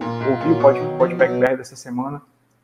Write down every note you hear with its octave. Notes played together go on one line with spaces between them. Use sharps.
A#2 F4
G#2
A#2 F#3
B2
B2 D#3
F3
B2 F#3